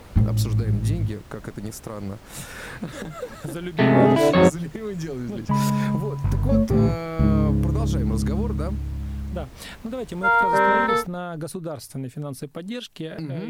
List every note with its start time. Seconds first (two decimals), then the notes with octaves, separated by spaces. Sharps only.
0.16 A1 G#2
3.79 C3 G#3 A3
3.90 G2 B2 C#4
4.04 G2 C#3 G#4
4.16 D3 E4
4.34 F2 G#2 F#3 C#5
5.49 C#3 G#3 B5
6.24 G1
6.49 A3 C#5
6.70 A#1 A2 D3 A3 G4
7.19 C#2 G#2
10.24 A#4 F5
10.53 G3 C4
10.88 A#3 A4